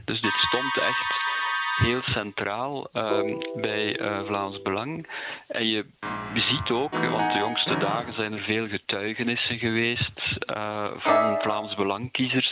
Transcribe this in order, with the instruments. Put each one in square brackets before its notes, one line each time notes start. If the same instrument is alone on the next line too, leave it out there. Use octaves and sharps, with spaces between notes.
[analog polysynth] A#5 B5 C#6 D#6 G6 A6
[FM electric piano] E4 G4 B4
[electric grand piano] A#1 G#2
E3 A3 B3 D#4 F#4
D#4 F#5 G#5 A#5
D3 E3 F#3 C#4 D#4
[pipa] D#4 G#4 D5 E5